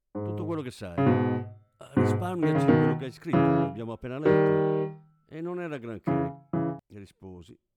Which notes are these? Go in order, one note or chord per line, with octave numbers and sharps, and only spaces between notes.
G#2
C#3
G#2 B2
G#2 B2
D#3
C#3
B2 D#3
C#3 E3
D#3 G3
C#3 E3
C#3 E3